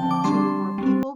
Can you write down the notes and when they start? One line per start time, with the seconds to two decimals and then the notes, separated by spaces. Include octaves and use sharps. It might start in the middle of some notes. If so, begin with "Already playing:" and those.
Already playing: D3 F3 C4 G5 A5
0.11 D6
0.24 G3 D4 C6
0.78 G3 C4